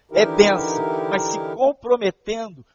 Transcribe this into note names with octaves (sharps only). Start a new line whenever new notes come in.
D3 E3 D#4 E4 G4 A#4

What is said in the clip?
é bênção, mas se comprometendo